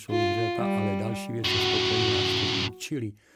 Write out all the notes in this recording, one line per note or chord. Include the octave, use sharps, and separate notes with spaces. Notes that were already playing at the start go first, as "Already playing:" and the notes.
F4
G3
F#2 A2 F#4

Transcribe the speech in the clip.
jsou zvířata, ale další věc je spokojený návštěvník. Čili